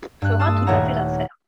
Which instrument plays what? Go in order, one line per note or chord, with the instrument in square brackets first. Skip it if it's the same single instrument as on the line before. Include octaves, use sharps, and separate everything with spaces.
[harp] G2 F#6
A5 C6 D#6 E6
D#1 A3 E4 C#5 F#5 A#5